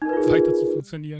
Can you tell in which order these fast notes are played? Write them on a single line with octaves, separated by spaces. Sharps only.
D#4 A#4 B4 F4 G#4